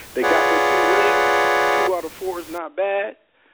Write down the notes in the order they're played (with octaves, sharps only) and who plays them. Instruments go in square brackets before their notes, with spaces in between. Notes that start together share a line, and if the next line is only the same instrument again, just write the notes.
[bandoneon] F4 G#4 B4 C#5 D5 F#5